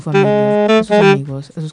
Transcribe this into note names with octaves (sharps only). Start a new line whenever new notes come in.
G3
G#3
A3
G#3
G3